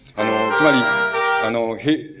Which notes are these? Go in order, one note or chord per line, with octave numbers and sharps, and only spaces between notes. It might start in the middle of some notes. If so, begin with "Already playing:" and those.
G3 D4 G4 A4 C5
G4 A#4
G3 A#3 E4 G4
G4 A#4